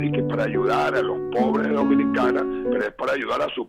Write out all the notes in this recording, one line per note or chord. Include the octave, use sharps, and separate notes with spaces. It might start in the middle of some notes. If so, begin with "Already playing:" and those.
Already playing: D3
B3
F#4
F#4
A3
C#4
F#4
B3